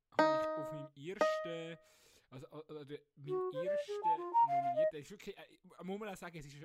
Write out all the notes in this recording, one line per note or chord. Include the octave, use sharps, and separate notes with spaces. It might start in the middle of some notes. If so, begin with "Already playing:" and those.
D#4
D#5
F#4
C5
D5
G#4
A5
F4
A#5
F5
F5
D#5